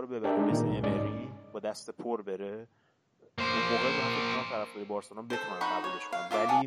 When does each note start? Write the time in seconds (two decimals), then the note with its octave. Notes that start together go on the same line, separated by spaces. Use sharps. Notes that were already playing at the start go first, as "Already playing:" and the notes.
0.24 D4 G4 A#4 D5 E5
0.37 G#3 D4 D#4
0.51 A#2 D#3 A#4
0.70 C2
0.83 G#2 C#4 D5 D#5
3.38 A#3 C5
5.30 A4 C5
5.61 D#4 F#5 B5 C#6
5.84 C#5
6.12 F5
6.31 F4 E5 A#5 D6
6.48 F#5 G#5 A5 D#6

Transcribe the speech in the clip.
رو ببره مثل امری با دست پر بره اون موقع من فکر می‌کنم طرفدارای بارسلون بتونن قبولش کنن. ولی